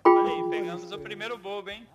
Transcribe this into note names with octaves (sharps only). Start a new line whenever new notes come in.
F4 G#4 G5 B5